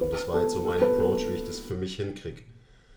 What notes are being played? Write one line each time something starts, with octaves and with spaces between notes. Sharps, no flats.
B4
A4
A4
B4
A4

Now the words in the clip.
Und das war jetzt so mein Approach, wie ich das für mich hinkriege.